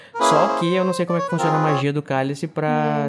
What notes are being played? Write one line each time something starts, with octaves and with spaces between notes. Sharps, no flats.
A#4
A#3 C#4 E4 G#4 B4
C5
C5
D5
C#5
B4
C4 F4 G#4 A#4
B4
C#5